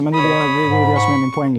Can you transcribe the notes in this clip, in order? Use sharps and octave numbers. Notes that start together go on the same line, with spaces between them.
C#5 B5 D#6
G#2
C#6